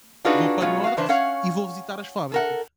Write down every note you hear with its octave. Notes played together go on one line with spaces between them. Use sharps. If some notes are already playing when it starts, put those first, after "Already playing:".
D4 D#4 F4 F#4 G#4 B4
B2 F#3 G#3 C#4 F4
F#4 F5
C#3 E3 D4 B4 C5
C#4 C#5 F5 F#5
A4 A#4 F#5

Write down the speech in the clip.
vou para Norte e vou visitar as fábricas.